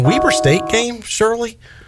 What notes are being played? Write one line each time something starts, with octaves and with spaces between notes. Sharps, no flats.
G#3 D#4 E4 F#4